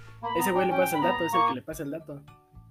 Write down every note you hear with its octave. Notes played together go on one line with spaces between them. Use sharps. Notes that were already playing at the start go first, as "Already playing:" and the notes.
A#3 B5
B3 A#5
D4 G5
C#4 G5
B5
B3 A#5
A#3 C#6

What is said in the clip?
Ese güey le pasa el dato, es el que le pasa el dato.